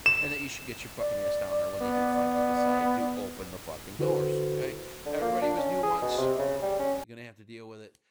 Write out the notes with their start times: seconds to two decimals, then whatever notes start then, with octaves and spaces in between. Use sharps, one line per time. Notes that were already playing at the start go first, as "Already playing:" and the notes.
0.06 E7
0.99 D5
1.82 B3
3.99 D3 E4 F#4 A4 B4 C5
5.06 D3
5.21 A#3
5.42 D4
5.57 C#4
5.83 G#4
6.02 B2
6.18 C3
6.39 C#3
6.62 G3
6.80 C#4